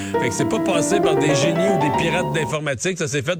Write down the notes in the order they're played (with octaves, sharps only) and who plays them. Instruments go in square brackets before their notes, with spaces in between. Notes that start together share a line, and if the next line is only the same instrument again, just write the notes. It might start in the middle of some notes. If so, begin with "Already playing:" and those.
Already playing: [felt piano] G2
E3 A#4
G2 E4
E4
E3
D4
E3 F4
G4
C#3 A#4
C#5
G3 D5
E5
G3 G5
A5
D2 A#5
D2